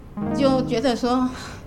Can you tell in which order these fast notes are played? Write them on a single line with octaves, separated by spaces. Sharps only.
G#3 D#3 A#3 D#4